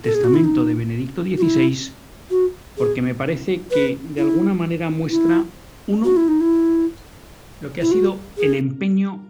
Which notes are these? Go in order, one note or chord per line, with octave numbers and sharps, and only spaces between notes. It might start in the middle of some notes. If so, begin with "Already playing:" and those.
A4
G#4
F#4
E4
D#4
F#4
E4
F#4
G#4
B4
E4
E4
F#4
E4
D#4
E4
E4
F#4
G#4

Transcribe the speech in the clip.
testamento de Benedicto XVI porque me parece que de alguna manera muestra, uno, lo que ha sido el empeño